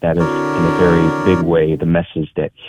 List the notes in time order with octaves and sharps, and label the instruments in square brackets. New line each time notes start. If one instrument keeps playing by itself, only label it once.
[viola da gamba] D3 [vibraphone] C4 E4 F#4 [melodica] A#4 C#5 D5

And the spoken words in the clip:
That is, in a very big way, the message that